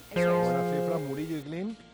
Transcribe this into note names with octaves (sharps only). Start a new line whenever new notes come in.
F3 G#4 C5